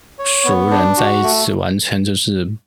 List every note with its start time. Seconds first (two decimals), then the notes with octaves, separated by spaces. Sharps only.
0.19 C#5
0.44 B3
0.71 D4
0.97 F#4
1.23 A3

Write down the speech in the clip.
熟人在一起完全就是